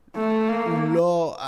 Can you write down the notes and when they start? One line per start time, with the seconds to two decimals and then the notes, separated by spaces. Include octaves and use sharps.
0.16 A3
0.49 A#3